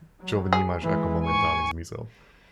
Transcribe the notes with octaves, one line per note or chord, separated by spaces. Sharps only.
F#3
G#4
E3 G#3
G#2 G#5 C#6